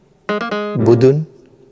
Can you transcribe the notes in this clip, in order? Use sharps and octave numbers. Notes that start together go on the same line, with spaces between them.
G#3
A#3
G#3
C3 G3 A#3 F4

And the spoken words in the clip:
බුදුන්